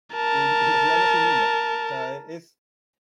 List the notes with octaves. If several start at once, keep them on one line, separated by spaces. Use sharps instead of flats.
A#4 A5